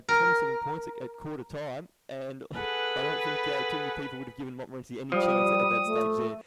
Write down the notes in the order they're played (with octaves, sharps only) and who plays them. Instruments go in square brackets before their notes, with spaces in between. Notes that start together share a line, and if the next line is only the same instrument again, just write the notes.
[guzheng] A#4
[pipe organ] G#4 A4 F#5 [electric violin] B4
[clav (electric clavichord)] F3 [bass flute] G3 [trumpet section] D#6
[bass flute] A3